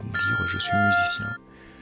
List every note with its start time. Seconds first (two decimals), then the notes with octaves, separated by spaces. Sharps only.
0.14 F6 A6
0.66 F5